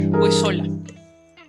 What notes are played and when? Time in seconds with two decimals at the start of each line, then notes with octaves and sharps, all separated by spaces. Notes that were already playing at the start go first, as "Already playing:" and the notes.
Already playing: G2 E3 G3
0.13 G#4 A#4